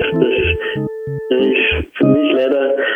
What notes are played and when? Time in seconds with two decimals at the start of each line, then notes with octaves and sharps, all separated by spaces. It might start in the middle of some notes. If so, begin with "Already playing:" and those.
Already playing: A4
0.12 E3 C4 E4
0.44 E2
0.75 C#3 G#3 D#4
1.07 C#3
1.39 G#3 D#4
1.71 D#2
2.03 C#3 G#3 C4 D#4 D#5
2.34 E5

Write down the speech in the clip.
das ist für mich leider